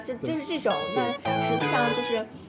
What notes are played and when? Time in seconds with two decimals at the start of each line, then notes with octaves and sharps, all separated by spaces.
0.70 C#5
1.26 A2 E3 G5
1.61 D3 G#4 B4
1.97 G#5